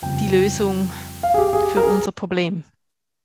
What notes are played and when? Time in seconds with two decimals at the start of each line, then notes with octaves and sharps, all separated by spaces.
0.02 F2 C#3 G3 G5
1.23 F5
1.34 G#4
1.38 G4
1.53 G#4
1.77 A#4
1.83 G#4